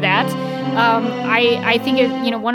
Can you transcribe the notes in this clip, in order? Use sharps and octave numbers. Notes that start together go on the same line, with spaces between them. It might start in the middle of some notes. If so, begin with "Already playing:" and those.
Already playing: D3 F#3
C4
C#3 F#3
B3
A2 F#3 B3
C4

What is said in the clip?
that. Um, I, I think, it, you know, one